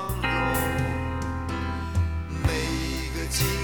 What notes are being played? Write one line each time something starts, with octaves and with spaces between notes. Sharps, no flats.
C4 G#4 A#4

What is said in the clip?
荣。每一个今